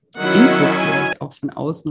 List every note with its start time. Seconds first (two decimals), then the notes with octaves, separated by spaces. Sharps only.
0.19 D#3 F#3 C#4 E4 F#5
0.77 G#5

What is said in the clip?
Input vielleicht auch von außen.